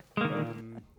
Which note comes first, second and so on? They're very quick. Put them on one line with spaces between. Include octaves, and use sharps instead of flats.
G#3 A#3 D#3 D3